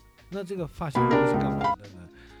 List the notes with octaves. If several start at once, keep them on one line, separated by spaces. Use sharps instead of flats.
B2 A#3 B5
D4 G4 A#4
C#2
F5 B5